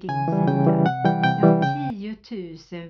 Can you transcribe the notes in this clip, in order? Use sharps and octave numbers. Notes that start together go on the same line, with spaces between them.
C#3 G#5
E3 G3
C#3 G5
E3 G3
C3 F#5
E3 G3 G5
C3 G5
E3 G3
C#3 G5